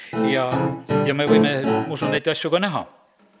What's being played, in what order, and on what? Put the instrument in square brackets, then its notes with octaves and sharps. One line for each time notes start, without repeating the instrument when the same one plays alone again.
[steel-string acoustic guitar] E3 A3 C4
F2 C#3 E3
G2 D3 G3
A2 F3 A3 C#4
A2 F#3 A3 C#4
G#3 C4 D#4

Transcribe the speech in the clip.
ja, ja me võime, ma usun, neid asju ka näha.